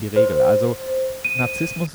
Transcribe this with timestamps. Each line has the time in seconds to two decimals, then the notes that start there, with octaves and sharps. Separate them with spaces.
0.16 C5
1.25 D#7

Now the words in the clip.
die Regel. Also Narzissmus